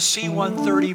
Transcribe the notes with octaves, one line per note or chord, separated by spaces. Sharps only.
E3
A3
D4